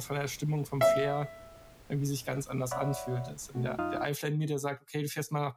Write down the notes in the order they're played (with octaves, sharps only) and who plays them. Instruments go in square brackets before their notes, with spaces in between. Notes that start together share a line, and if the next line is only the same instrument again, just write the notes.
[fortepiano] E5
[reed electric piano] C#5 D5 E5 F#5 B5
B2 A3 F#4
F#2 D#4 F4 F5 D#6 F6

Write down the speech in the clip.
von der Stimmung, vom Flair irgendwie sich ganz anders anfühlt. Das ist dann der, der Eifler in mir, der sagt, okay, du fährst mal nach